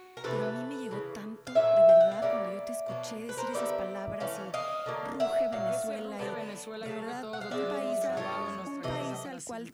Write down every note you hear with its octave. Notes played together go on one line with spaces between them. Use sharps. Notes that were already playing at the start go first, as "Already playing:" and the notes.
Already playing: F#4
A#4
C3 E3 A3 C#4 A4 B4
C#3 E3
F5
A#2 F#3 A3 E5
G5
F#5
F5
D3 G3 A#3 C#4 D5 E5
B2 F#3 A#3 D4
B4
A#4 C5
D3 G3 B3 D#4 D5 E5
E3 A3 C#4 F5
D#5 F5
D3 F#3 A#3
E5 F#5
A#2 F#3 F5
D3 F#3 B3 D4
C#3 F#3 A3 F5
F#5
F5
F3 G#3 C4 D5 E5
F#3 A3 D4 F4 C#5 D#5
C3 E3 A3 D#5